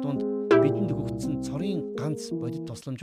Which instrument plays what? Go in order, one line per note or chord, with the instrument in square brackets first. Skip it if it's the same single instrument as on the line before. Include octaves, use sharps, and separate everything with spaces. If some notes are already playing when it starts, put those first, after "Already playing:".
Already playing: [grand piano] C4
G#3
[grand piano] A#2 [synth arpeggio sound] E4 G4
[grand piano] C2
C4
G#3
A#3
E3